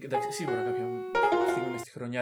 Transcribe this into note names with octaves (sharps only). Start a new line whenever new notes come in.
G#4
F#4
A#4
G#4
F4
F#4
F4